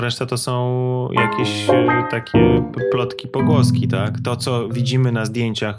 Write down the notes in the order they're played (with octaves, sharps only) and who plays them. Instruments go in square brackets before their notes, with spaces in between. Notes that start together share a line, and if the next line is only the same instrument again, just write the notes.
[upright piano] G#3 A5 C6 F6 A6 C7
G#2
D4 F#4 C5 F5
A5 D#6 G6 A#6 C7
D2 A#2 F3 A#3
[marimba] G4 B4 G#6
G#2 B2 E3 F#3 G#3 B3
C3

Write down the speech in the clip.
reszta to są jakieś e, takie plotki, pogłoski, tak? To, co widzimy na zdjęciach,